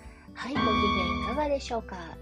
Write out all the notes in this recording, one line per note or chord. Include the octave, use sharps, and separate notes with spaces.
E2 G#2 C#6 D6 G6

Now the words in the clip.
はいご機嫌いかがでしょうか。